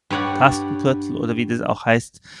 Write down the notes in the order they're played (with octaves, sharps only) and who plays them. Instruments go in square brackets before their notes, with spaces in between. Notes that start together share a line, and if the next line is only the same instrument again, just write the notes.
[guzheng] G2 G4 C#5 D5 F#5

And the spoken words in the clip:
Tastenkürzel oder wie das auch heißt.